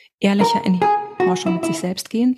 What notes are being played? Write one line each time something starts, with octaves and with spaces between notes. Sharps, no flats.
A#4
G#4
F#4
E4
E4